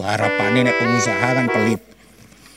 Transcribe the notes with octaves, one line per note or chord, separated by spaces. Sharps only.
D4 B4 D5
G4 B4
E4
F#4
E4
E4 F#4 A#4